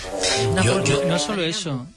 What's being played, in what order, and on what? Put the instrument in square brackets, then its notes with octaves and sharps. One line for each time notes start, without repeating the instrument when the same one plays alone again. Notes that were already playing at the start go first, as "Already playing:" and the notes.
[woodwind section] F#2
G2
F#2
C3
C3
D3
C#3
D3